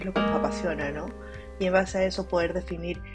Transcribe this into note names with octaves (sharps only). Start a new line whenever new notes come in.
G#3 A#3 A#4